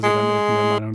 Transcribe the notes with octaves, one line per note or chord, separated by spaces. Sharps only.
G#3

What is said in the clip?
sie dann eben der Meinung,